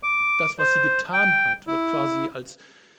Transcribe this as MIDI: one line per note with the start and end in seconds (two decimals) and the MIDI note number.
0.03 0.50 86
0.59 1.00 72
1.13 1.52 79
1.67 2.25 64